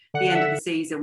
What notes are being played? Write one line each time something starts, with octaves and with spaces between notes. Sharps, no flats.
D3 F#5
E5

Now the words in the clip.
the end of the season.